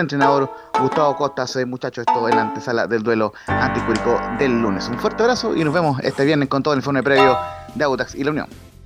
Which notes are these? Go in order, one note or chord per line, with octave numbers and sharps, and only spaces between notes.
E4 A4 A#4
F#3 A4
C#4 E4
B3 A5 A#5
C#4 A4
G1 G2 G5 A6
D#5 F5 G5 B5 D#6 E6